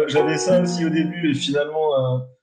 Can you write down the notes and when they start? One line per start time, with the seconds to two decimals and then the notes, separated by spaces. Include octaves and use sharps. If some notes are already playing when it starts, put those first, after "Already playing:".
0.16 F#4 A#4 B4 G#5
0.50 F3 A#3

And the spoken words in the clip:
J'avais ça aussi au début, et finalement, euh,